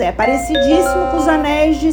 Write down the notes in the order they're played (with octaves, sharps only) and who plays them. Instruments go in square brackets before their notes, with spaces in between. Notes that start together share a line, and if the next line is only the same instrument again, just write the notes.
[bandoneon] C4 [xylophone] F5
[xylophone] C#5
[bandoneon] C4
[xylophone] F6
C6
F5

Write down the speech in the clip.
é, parecidíssimo com os anéis de